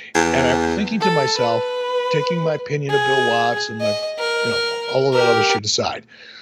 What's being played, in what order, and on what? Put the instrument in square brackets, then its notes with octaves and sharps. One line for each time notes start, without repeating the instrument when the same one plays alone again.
[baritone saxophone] E2
[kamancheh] A4
B4
[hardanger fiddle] G#4
D#5
A#4
G4 A#4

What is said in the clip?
and i'm thinking to myself taking my opinion of Bill Watts and my, you know, all of that other shit aside.